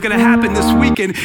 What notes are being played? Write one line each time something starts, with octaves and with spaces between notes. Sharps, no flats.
A#3
D#2